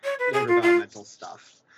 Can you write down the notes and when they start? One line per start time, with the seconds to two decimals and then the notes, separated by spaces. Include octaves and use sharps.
0.04 C#5
0.19 B4
0.33 G#4
0.48 F4
0.62 F4